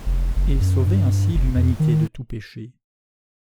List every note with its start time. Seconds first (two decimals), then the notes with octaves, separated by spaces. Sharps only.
0.06 F1
0.36 F#1
0.61 F#2
0.86 G2
1.35 F#1
1.56 F2
1.80 D#3